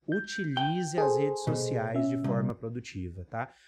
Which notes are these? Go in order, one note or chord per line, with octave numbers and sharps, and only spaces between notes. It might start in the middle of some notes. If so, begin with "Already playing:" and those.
G6
G5
G#4 A4 C5
B2
C#4 E5
C2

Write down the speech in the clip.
Utilize as redes sociais de forma produtiva, tá?